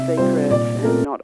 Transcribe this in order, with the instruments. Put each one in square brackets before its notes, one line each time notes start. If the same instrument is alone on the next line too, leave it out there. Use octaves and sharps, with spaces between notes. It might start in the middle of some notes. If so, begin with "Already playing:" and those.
Already playing: [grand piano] C3 [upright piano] E5
[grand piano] G3 C4 F4 [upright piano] C5
[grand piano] A#2 [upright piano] D5
[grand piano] A3 C4 F4 [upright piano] A#4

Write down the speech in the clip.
secret and not